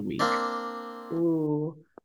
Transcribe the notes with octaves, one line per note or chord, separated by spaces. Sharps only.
A#3 C4 D4 D5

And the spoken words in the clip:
week? Ooh.